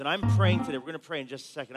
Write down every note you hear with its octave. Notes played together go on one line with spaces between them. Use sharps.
G#2 A#3
G#3
A#3
C4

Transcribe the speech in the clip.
And I'm praying today, we're going to pray in just a second.